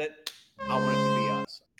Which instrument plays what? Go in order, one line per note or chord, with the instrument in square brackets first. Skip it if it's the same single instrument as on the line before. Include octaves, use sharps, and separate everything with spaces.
[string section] C#2 C#3 [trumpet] C5